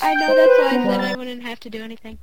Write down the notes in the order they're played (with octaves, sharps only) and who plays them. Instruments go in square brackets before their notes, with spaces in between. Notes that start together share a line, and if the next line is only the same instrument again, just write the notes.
[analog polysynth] G5
G6
C5
B4
A#5
B3
G3
A6